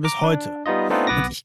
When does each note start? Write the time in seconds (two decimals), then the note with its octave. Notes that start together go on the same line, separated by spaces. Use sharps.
0.04 A#5 D6
0.24 D4
0.66 G3 B3 D#4 F4 D#5
0.90 A3 B3 C4 D4 D#4 F4
1.07 B1 B3 B4 D6 A#6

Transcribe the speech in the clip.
bis heute. Und ich